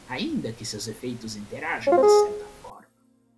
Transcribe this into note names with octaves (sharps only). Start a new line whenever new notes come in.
C#4
F4
C4
G#4